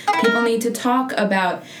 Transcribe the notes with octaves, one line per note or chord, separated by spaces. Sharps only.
G#4
E4
B4
A#4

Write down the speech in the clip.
people need to talk about